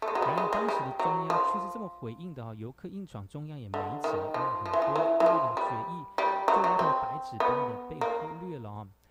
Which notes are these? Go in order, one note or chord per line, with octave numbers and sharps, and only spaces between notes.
A3
G#3
F#3
G3
G#3
G#3
G3
F#3
F3
D3
D#3
F3
F3
E3
F3
E3
E3
F3
G3
G3
F#3
F#3
C4
B3
A#3